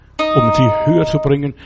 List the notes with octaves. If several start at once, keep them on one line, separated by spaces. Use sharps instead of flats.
D#4 D#5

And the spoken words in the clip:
um sie höher zu bringen.